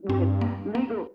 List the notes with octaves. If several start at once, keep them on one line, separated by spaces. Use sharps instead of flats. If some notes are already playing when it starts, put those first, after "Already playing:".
G2 C4
A#3
A#3